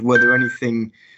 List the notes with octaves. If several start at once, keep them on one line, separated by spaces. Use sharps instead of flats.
G6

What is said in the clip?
were there anything,